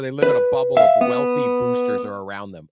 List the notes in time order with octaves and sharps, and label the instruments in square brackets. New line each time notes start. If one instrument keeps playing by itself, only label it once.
[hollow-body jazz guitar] B4
E5 F5
B3